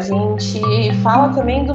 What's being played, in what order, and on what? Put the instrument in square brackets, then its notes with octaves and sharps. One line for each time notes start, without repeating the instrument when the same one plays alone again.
[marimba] G#2
G3
A#2
G3
C4
D2